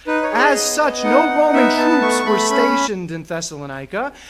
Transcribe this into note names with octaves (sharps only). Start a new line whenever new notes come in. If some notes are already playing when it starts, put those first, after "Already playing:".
D#4 B4
C#5
G#4
D#5
B3
B3
D#4 F#5
D#4
B3 E5
B3 A5
A3 C#6
A3 B5
C#4 B5